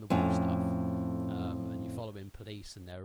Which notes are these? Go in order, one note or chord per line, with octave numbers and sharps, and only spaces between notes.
F2 A2 C#4